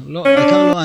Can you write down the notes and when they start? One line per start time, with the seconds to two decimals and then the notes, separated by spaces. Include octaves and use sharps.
0.25 C#4
0.37 D4